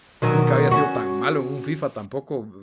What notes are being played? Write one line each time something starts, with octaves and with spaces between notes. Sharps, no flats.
B2 D#3 F#3
C#4 F#4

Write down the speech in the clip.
Nunca había sido tan malo en un FIFA tampoco.